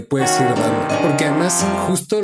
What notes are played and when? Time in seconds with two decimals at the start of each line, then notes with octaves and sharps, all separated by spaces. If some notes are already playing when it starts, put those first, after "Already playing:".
0.19 D#3 A#3 C#4 F#4
0.56 D2 G2 C3 A#3 D4 A4
0.89 C#4 D4 D#5
1.22 C3 F3
1.59 F2 G3